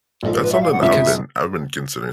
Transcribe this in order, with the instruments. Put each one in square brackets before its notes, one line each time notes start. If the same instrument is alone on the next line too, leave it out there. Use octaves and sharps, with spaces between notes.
[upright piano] A#1 G#2 F3 [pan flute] A4
[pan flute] A#4
B4
E5
F5
F#5
[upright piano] F2 D3 F3 G#3 [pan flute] E5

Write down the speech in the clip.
That's something I've Because- been I've been considering.